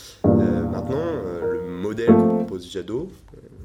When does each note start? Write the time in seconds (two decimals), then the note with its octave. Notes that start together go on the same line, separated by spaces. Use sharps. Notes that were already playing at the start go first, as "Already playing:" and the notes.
0.24 E2 G2 A#2 A#3
1.42 A#4
2.07 F3 A3 A#3 C4